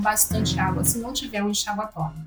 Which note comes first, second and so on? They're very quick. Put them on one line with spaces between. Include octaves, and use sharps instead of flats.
F2 C3 F#3 D#3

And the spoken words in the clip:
bastante água, se não tiver um enxaguatório.